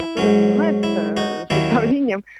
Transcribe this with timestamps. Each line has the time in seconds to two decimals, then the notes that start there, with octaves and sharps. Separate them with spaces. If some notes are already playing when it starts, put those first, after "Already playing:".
Already playing: E4
0.17 G#2 F#3 C#4
0.83 E4
1.17 D#4 F#4
1.50 D#2 D#3 F#3 A#3 C#4 E4